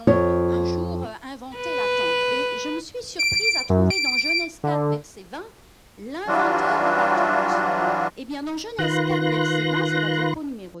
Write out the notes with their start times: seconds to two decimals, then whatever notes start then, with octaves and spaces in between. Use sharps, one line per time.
0.07 F2 F4 C#5
1.57 B4
3.19 D7
3.69 F#2
3.90 D7
4.63 D3
6.27 E3 F#3 G3 D4 F4 F#4
8.79 D#3 F4 B4 C6 F#6 A#6